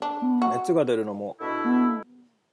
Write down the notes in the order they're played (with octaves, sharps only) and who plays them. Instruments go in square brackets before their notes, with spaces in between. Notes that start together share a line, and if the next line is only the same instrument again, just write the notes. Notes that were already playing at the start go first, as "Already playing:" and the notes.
[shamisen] D4
F#4
[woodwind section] B2 D3 E4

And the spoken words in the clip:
うん熱が出るのもうん、